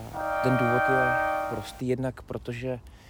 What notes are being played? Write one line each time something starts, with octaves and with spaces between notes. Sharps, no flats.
D#4 D5 F5 G5 C#6